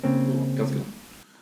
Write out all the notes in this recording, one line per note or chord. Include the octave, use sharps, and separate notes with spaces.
C#3 A#3 C4